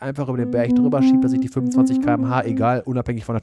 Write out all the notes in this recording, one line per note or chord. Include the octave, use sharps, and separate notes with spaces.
B3
B3
C4
B3
C4
C4
D4
C4